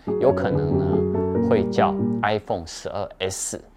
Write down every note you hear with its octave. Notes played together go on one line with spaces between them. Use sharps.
F#3 G#4
C#5
F#2
B4
D3
G#4
F#2 G4
A4
F#3 G#4
F#2 A4
A#2 A#4
G3
G3
A#2